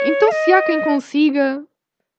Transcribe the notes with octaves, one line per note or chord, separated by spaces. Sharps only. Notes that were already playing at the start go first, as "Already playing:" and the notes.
Already playing: C#5
F5
D#5